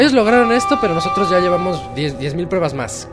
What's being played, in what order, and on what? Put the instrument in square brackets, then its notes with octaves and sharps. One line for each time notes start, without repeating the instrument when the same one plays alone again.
[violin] G4 D6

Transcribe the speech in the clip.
ellos lograron esto, pero nosotros ya llevamos 10 mil pruebas más.